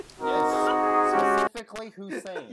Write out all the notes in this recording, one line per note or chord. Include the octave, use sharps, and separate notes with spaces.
C4 D#4 F#4 A#4
G#4
G#4
G#3 C#4 F#4 G4